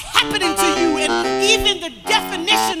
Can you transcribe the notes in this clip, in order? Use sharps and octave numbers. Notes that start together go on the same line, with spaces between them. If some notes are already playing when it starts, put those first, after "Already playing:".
D3
G3
G3
C3
A#2
C3
F#2
A2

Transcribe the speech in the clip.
happening to you, and even the definition